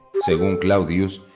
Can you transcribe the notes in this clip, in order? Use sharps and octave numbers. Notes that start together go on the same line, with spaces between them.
G4
G#5
G4
A4